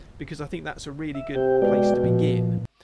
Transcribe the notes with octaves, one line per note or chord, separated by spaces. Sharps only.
E5
C3 G5
B2 G#3 D5 G5
A#2 F3